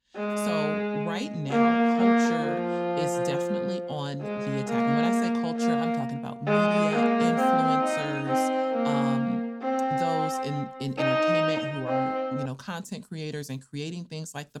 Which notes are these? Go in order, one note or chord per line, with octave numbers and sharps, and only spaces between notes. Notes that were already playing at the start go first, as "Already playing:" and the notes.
G#3
A#3
A#3
F3
G#3
A#3
A#3
G#3
A#3
C4
D#4
C4
A#3
C4
D#4
C4